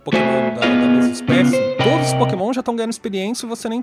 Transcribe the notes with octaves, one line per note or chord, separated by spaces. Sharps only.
A3 F#4 C5 E5 G5 G#5
B3 F4 G#4 B4 D#5 F5
C#3 B3 F4
C5
C3 A#4 D#5 G5 B5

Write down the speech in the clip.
Pokémon da, da mesma espécie, todos os Pokémon já estão ganhando experiência e você nem